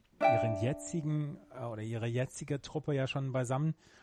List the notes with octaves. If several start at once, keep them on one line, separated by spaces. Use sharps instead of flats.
D4 E5 G5